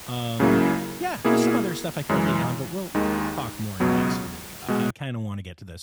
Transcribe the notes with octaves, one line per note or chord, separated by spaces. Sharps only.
C#2 C#3 F#3 A#3 E4
B2 A#3 E4 G#4
F#2 C#3 E3 G#3
D#2 D#3 G#3 D#4
C#2 B2 F#3 B3
B2 G#3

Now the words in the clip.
Um, yeah, some other stuff I could update you on, but we'll we'll, we'll talk more next week. Uh, I kind of want to get to this.